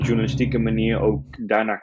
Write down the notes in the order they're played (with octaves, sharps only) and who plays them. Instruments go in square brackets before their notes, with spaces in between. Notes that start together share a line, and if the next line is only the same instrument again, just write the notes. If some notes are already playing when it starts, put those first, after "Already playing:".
[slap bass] C#2 B2 C#4